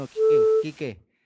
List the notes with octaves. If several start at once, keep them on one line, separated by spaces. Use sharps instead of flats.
A4